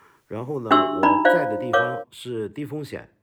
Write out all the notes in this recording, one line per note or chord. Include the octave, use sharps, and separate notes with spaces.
D4 F#4 G4 E5 C6 E6
D4 D#4 D5 A#5 B5
F4 C5 D5 F5
A#4 C#5 F5 D6